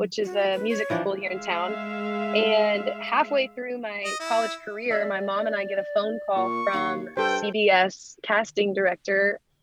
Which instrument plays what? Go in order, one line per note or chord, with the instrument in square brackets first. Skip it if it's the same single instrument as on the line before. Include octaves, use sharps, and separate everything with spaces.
[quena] F#4
B4
C#5
[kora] E3 F3 D4
[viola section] G#3 E5 F5
[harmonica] D#5
E4
[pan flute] D5 [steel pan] E5
[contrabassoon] A#2 [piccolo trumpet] C#6
[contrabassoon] D#2 [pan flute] F5
[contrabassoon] G2 [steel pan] A4 C5 [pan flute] B4 [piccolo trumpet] G5